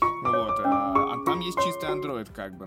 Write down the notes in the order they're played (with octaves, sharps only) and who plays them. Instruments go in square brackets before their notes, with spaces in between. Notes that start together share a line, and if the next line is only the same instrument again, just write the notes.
[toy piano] F4 [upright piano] C#6
[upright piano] D6
[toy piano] C#5
[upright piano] D6
[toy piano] C#4
[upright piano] D6
[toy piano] G#4 [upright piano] C#6
[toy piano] F4 [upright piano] C#6
[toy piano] C#5 [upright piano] C6
[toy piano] F#4